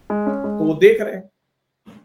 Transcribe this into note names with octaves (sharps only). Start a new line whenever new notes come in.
G#3
C#4
G#3